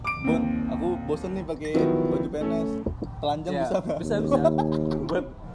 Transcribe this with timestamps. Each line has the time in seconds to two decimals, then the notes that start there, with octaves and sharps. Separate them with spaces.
0.04 D6 D7
0.24 D#2 C4
1.74 D#3 F3 F#3 B3 E4
2.41 A3 C#4 A4
4.03 D#2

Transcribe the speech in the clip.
Bun, aku bosen nih pakai baju PNS telanjang Ya, bisa nggak? bisa bisa. Buat